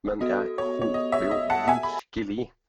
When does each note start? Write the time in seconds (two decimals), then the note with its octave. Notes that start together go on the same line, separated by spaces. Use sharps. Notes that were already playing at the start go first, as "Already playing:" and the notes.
0.21 B3 F#4 A4 D#5
0.58 C#5
0.82 C#5
0.94 D#5
1.12 C#5 E5
1.31 D#5
1.50 F#5 A5
1.68 E5 G#5
1.83 B5